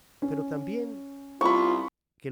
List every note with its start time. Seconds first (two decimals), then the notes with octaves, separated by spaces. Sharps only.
0.22 C#4
1.41 C2 F4 B5 C#6